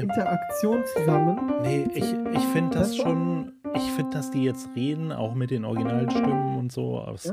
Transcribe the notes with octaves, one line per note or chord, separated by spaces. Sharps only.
F5
F5
D5
C5
A#4
F4
G4
C4
D4
F4
A#3
A#3
C4
A#3
C4
D4
C4
C4
A#3
C4
A#3
C4
G4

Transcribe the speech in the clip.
Interaktion zusammen. Nee, ich, ich finde das Besser? schon, ich finde, dass die jetzt reden, auch mit den Originalstimmen und so aus Ja.